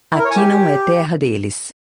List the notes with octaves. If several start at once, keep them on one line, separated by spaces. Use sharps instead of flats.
E4
A#4
C#5
G#5
G4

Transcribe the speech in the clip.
Aqui não é terra deles.